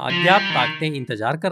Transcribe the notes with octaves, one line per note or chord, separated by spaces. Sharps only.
F3
G3
D#3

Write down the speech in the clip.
अज्ञात ताकतें इंतज़ार कर